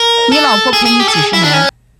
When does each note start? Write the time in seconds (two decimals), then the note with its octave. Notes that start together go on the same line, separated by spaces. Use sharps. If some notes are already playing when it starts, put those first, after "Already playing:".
Already playing: A#4
0.32 A4
0.73 G#4
0.86 G#4
1.00 G4
1.08 A4
1.13 G#4
1.33 E4
1.43 D4
1.53 C#4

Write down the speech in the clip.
你老婆陪你几十年，